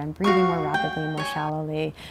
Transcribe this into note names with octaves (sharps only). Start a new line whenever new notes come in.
F#4 F5 C#6
G5
C#5 G#5